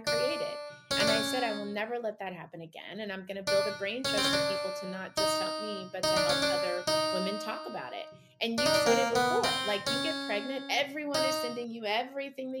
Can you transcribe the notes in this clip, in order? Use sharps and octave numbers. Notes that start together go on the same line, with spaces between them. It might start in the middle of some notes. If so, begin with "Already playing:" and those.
D4
C#4
D4
C#4
D4
C#4
C4
C#4
D4
D#4
D#4
D4
C#4
D4
D#4
D4
D#4
D4
A#3
B3
C4
C#4
D#4